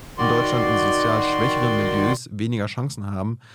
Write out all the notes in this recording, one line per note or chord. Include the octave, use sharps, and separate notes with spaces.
D#3 F#4 D5 C6